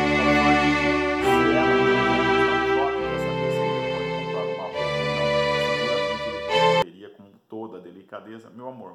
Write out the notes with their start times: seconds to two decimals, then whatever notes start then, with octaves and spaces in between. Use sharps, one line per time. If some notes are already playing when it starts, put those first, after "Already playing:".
Already playing: D2 D3 D4 F#4
1.22 C2 B2 E4 G4
2.98 C2 C3 E3 A4 C5
4.74 D2 D3 B4 D5
6.50 C3 E3 A4 C5